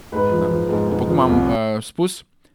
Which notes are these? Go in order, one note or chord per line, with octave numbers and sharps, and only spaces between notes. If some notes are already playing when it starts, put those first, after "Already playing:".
G#2 B4
F3
F3
G#2
G#2
F3
C2